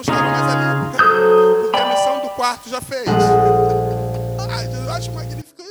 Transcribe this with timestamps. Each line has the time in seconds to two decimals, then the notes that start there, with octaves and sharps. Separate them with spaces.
0.08 C#3 D#4 F4 G#4
0.99 F#3 A4 C5 D#6 G6
1.74 D5 G5 B5
3.06 A#1 G3 G#3 A4 F#5 D#6